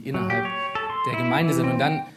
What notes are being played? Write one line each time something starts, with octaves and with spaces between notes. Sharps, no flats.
F#3
G4
C#5
A4
C6
E4
E3
C4
G5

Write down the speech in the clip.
innerhalb der Gemeinde sind. Und dann